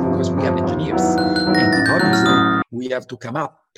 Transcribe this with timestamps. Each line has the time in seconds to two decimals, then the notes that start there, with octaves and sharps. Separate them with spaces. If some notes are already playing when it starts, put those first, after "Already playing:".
Already playing: G1 F2 C3 F3
0.11 G1
0.37 F2 C3 F3
0.64 D#2
0.91 D#3 F#3 B3 E4
1.18 D#2 F#6
1.36 F#6
1.45 D#3 F#3 B3 E4
1.55 A#6
1.73 A1 A6
1.86 G6
1.99 A2 F#3 F#6
2.13 F6
2.26 A1 D#6